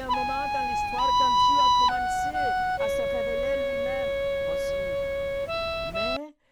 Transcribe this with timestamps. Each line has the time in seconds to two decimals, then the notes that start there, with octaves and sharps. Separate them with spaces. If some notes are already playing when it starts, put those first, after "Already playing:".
0.08 B5
0.13 G#5
0.98 B5
1.88 F#5
2.33 F#5
2.78 C#5
5.47 E5
5.93 E5